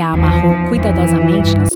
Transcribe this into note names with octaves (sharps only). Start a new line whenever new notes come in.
E2 F3
F2 E3
G2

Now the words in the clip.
a amarrou cuidadosamente nas